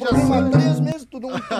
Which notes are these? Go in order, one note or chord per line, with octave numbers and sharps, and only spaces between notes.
G#1 C#3 C4
F#2
D3 D#3 B3